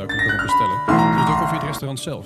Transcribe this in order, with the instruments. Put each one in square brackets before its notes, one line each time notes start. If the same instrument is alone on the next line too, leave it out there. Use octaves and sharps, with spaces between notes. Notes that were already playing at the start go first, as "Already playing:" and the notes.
Already playing: [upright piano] F#2 D3
[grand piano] A6
A#6
F#6
F6
B5
[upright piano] B1 A2 E3 [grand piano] C6
[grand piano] A#5
A#5
C6